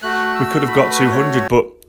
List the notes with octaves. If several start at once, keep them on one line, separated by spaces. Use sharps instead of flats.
A3 F#4 F#6
E6
B5
B4
C#5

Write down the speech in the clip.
we could have got 200, but